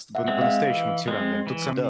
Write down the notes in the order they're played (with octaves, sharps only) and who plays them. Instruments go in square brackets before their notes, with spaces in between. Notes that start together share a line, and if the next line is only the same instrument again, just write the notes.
[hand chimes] E5 F#5
[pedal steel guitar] G#3 C4
[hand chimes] D#5 F5
[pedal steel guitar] E3
G#3 C4
E3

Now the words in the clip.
по-настоящему тиран, наверное. Тут сомнений